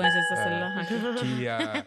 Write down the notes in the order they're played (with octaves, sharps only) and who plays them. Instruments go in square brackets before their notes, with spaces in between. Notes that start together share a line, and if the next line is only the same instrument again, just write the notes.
[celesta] B4 G#5 G#6 A6 F#7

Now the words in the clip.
Ouais, c'est ça, Euh, celle-là. qui, euh,